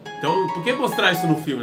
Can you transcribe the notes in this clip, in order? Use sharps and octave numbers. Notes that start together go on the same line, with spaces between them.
G#4 G#5
G#4 A#5
C#5 B5
C#5 A#5
G#4 G#5
G#4 F#5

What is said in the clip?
Então, por que mostrar isso no filme?